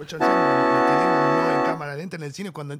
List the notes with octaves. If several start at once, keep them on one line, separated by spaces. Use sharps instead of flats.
B3 C#4 E4 F#4 A5